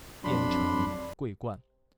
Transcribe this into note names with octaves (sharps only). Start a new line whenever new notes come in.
F2 F#3 D4 B5 C6